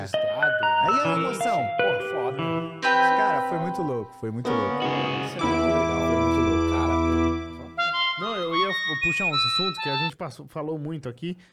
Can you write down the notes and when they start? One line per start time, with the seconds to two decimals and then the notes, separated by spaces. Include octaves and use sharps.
0.14 D#5
0.43 F#6
0.63 A#5
0.89 E6
1.05 E3
1.17 A#4
1.41 F5
1.79 B4
2.00 G4
2.39 E3
2.82 C4 G4 B4 G5
4.45 A#3 B3 C#4 A#4
4.82 G#2 C#3 F#4 G#4
5.39 E2 E4 D6
7.77 F5
7.93 C6
8.21 D#6
8.51 C#6
8.69 A#6
9.02 D#7
9.31 E6
9.77 A5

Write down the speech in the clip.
registrado. Aí é print. emoção. Porra, foda. Isso é cara, foi foda. muito louco, foi muito louco. Porra, hora. isso é muito legal. Foi muito louco. Cara, o... Não, eu ia puxar uns assuntos que a gente passou, falou muito aqui